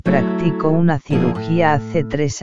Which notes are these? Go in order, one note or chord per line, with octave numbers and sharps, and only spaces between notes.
F#3 A3 E4 A4
A#2 D3 F3 A#3 E4 G#4
A2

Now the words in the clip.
practicó una cirugía hace tres